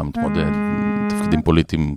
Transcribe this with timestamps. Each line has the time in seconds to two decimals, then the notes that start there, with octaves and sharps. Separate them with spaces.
0.14 A#3
0.26 G#3
1.32 A#3